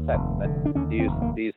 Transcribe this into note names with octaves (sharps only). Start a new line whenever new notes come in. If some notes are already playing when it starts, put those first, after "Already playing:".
Already playing: D#2
F1
D3
D4
D#2 C#4
C4
F1
A#3